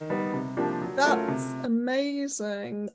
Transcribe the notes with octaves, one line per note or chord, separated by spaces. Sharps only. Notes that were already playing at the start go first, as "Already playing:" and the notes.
Already playing: D#3
G3 B3 D#4
C3
F3 A#3 D4 G4
F#3
A3 C#4 F4 A#4
C3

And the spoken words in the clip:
That's amazing.